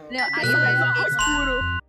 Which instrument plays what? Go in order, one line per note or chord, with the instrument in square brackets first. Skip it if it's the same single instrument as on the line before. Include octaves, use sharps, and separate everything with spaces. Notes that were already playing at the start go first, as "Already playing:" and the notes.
[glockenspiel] B6
[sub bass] B2 [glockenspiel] F#6
[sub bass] E1 [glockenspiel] C6 F7
[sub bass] F2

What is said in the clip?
Não, aí leva puro.